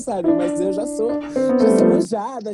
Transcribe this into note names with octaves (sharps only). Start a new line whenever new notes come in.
E4
D4
D4
C4
B3
A3
G3
F3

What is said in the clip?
sabem, mas eu já sou, já sou manjada